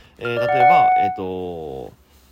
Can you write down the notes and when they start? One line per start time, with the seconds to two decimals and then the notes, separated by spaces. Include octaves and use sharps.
0.25 F6
0.37 D5
0.49 F#5
0.60 F#5